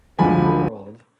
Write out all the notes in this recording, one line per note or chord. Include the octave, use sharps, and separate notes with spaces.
D2 D3 F3 G#3 G#5 B5